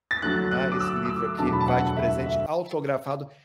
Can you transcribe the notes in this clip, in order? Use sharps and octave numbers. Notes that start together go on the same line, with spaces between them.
A6
D2 D3 F#3 F#6
F#6
D6
E6
E6
D6
E1 D2 D3 F#3 A5
B5
A5
F#5
E5
E5